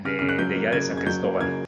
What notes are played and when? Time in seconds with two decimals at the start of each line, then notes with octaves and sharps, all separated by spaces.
0.05 C#3 F6
0.19 C#3 F6
0.29 F#6
0.39 F#3 G6
0.56 A#3
0.72 C#3 G#6
0.90 C#3
0.97 G#6
1.06 F#3 G6
1.23 A#3
1.41 C#3 G#6